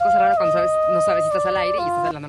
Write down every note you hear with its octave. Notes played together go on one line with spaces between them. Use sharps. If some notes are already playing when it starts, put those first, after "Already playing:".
Already playing: F5
D#5
D5
F4